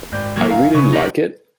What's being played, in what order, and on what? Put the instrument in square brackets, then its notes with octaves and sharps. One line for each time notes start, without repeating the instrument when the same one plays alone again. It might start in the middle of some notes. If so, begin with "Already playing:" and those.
[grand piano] G#1 D5 G6
[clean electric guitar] A2 F#3 A#3 [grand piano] G#6
[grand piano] F#2 C#3 [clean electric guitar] F5
[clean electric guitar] C#3 [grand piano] B4 C#6
[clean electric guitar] D#4 B4 [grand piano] G4